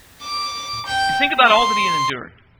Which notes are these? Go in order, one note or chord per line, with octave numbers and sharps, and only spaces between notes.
D6
G5
C6